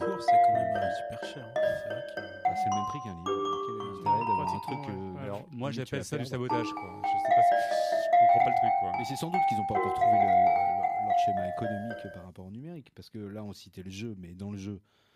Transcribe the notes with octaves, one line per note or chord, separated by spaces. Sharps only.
F4 A#4 C#5 D5
F5
E5
C#5
D5
C#5
D#5
D5
C#5
C#5
F#5
C6
D4 G4 B4 D6
D6
C#6
C#6
A#5
B5
A#5
A5
G#5
D#4 G#4 B4 A5
G#5
G5
E5
F5
D5
D#5
E5
F5
G5
F#5
G5
G#5
G5
F#4 A#4 C#5 F#5
F5
G5
F#5
F5
G#5
G5
F#5
F5
D#5
D5
C#5